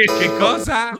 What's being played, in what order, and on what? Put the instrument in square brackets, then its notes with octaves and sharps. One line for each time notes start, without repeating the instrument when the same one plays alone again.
[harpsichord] A2 G#4 B4